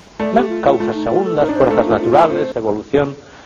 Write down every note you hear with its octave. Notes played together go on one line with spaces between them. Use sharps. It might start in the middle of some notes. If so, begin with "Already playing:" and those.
A3 D5
G4
F4
F4
A3 F4
D#4
F4
A4
D#4 A#4
D4 D5
C4 C5
A#3
A3 A4
F4
F4
C4 F4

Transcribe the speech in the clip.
causas segundas, fuerzas naturales, evolución,